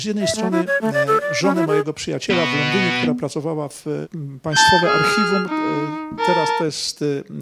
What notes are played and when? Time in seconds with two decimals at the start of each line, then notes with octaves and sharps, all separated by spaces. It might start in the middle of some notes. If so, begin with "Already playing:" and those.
0.21 E5
0.35 A3
0.51 E4
0.67 C#5
0.81 A3
0.93 D5
1.07 A4
1.21 D5
1.42 C#4
1.55 E4
1.68 G#4
2.30 B3 F#4
4.54 A5 G6
4.86 G#4 F6
5.48 D#4
6.19 A#4 A5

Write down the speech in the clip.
Z jednej strony e, żonę mojego przyjaciela w Londynie, która pracowała w Państwowe Archiwum, teraz to jest